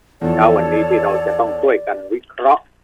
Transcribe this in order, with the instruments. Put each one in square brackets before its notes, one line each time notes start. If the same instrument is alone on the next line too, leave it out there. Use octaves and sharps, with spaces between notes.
[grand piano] E2 F3 [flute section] A4 C#5 A5 [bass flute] D5